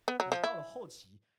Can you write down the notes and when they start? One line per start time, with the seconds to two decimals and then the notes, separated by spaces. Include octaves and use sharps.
0.08 B3
0.20 F#3
0.32 F3
0.44 E4